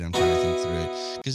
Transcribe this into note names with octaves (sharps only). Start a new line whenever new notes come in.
B3 D#4 E4 F#4 B4